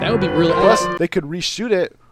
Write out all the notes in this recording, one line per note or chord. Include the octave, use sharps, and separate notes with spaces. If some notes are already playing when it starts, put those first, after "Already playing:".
Already playing: G1 F2 C3
B4
B4
A#4 C5
C5 D5
F3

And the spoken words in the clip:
that would be really. Plus, they could reshoot it